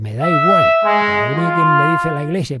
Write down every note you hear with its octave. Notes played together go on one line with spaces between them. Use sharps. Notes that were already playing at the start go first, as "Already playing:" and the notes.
E5
G#3
F4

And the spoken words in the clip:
me da igual, a mí quien me dice la iglesia,